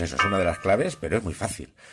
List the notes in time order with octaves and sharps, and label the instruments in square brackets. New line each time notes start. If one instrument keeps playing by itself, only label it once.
[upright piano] D6 D#6 G6 A6 C#7 F7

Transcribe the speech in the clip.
eso es una de las claves, pero es muy fácil.